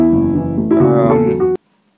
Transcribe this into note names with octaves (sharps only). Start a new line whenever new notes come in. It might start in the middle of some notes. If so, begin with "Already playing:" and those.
Already playing: E2 E4
F#1
E3
A3
E4
C#3 F#4
E2
A4
F#3
F#4